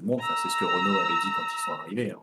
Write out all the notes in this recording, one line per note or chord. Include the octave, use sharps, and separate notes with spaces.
A#5 E6